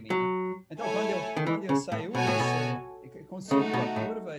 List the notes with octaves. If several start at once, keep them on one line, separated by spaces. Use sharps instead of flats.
F#3
A3 E4 A4 C#5 G#5
D#3
E3
C#3
A2
B2 F#4 A4 C#5 G#5
A2
B2
C#3 A3 D#4 F#4
B2
A2